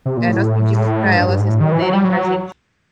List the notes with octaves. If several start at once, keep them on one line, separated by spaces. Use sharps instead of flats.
C3
A#2
A2
G#2
G2
G2
G#2
A2
D#3
E3
F#3
G3
F#3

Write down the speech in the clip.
É, nós pedimos para elas responderem para a gente